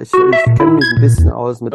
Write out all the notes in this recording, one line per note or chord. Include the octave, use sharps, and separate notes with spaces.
F#4
E5
A#2
E4
G#6
A#2
E2